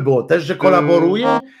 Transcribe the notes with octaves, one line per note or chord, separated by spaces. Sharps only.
D3
D#3 A#3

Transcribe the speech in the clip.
było? Też, że kolaboruje?